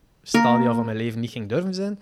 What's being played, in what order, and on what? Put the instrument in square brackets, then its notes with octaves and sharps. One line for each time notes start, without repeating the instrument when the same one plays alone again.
[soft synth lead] A#3 [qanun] A#4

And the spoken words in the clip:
stadia van mijn leven niet ging durven zijn.